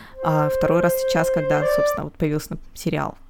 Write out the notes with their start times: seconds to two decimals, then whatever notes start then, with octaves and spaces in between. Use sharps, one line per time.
0.13 C5
1.62 D5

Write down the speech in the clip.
а второй раз сейчас, когда, собственно, вот появился сериал.